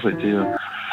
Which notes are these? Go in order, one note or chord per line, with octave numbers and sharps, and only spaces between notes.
E3
D4 F4